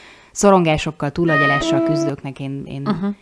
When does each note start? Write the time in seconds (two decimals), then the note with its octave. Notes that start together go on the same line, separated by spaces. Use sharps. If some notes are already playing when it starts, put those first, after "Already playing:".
1.29 D#5
1.65 E4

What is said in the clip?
szorongásokkal, túlagyalással küzdőknek én, én uh-huh.